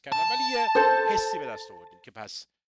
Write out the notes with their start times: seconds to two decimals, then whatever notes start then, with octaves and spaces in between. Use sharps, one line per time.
0.12 A5
0.75 A4 C5